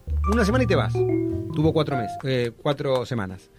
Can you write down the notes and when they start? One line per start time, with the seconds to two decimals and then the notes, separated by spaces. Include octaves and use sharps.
0.07 D2
0.24 D6
0.51 A#2
0.72 A#2
0.95 F#4
1.09 E4
1.32 G2
1.50 D#3
1.63 G2
1.91 F5